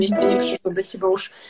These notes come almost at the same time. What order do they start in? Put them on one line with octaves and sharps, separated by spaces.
E5 E4 B3